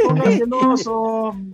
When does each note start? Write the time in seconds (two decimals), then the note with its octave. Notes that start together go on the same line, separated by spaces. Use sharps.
0.09 D#3
0.25 G3
0.62 C4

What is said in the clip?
pongas celoso,